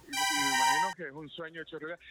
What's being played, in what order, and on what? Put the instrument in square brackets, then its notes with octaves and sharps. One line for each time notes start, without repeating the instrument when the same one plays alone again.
[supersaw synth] G5 B5
[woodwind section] A#5